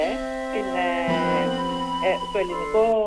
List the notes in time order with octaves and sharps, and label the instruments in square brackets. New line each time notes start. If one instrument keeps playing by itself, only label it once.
[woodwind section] C4 [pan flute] E5
[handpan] F3 B3 B4 [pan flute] B5
[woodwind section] D4 A4 C6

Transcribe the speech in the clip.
στην, στο ελληνικό